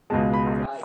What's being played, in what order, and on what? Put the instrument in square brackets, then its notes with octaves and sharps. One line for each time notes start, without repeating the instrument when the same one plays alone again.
[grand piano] C#2 B2 G#3 A5
B5